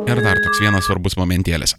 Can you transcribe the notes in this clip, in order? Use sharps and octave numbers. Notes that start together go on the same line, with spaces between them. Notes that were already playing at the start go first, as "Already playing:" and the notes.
Already playing: G#3
G#6
D6
G#6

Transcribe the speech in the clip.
Ir dar toks vienas svarbus momentėlis.